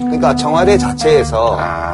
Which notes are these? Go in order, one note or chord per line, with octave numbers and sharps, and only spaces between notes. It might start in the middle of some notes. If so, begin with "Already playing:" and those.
Already playing: B3
A#3
A#3